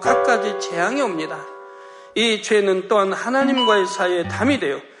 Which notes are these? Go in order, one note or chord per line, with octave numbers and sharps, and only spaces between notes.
G4 B4 C#5 F5
B3
B5
G2